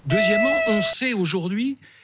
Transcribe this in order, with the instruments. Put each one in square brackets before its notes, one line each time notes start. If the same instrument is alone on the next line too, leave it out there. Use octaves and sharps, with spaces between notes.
[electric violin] E5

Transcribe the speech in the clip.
Deuxièmement, on sait aujourd'hui